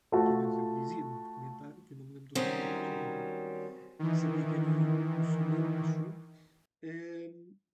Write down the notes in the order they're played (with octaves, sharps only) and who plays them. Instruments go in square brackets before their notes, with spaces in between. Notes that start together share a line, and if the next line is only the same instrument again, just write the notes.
[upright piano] A3 F4 F#4 A5
[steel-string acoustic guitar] D#3 F#3 G3 C4 C#4
[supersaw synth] D#3 E3